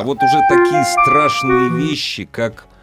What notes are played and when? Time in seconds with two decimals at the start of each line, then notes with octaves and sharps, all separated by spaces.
0.19 G5
0.50 F4
0.73 F5
0.97 D6
1.48 F#4
1.69 E3